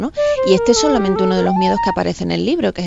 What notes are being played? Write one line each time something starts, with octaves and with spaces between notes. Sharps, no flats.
D5
C5
A#4
A4
G4
A4
A#4
G5
A5
A#5